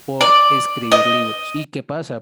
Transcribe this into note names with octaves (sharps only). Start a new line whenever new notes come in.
D5
D#5